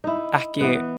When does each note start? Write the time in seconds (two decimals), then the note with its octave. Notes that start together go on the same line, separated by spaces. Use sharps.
0.04 D#4 E4
0.61 E3 B3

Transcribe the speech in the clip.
ekki